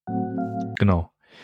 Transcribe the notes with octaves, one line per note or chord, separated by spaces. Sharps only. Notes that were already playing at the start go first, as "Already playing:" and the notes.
A2 F#3 A3 C4 F#5
F5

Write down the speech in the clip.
Genau.